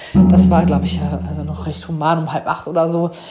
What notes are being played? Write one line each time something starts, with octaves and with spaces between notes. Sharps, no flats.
E2 F3 F#3